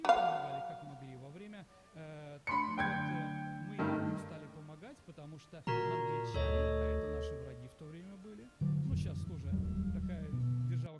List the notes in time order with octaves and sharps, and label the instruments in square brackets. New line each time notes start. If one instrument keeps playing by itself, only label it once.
[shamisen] F#3 F5
[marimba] A3 D4 [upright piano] B5 C6 C#7
[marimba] D3 F#3 D4 [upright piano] G5 G6 G#6
[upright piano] G2 D#3 A3
[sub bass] A#2 [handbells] F#4 A#4 A#5
[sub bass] D2 [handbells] A4 C#5 D#5
[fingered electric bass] D3 F#3
A1 F2
D#1 C#2 F#3 G3
B2